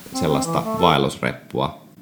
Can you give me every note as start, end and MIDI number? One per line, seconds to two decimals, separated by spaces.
0.14 0.24 60
0.28 0.43 60
0.45 0.59 52
0.65 0.75 57
0.79 0.90 69